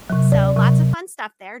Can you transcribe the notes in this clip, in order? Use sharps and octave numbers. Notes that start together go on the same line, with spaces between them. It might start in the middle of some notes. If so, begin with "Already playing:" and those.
C3 F#3
D2 D5
C3 F#3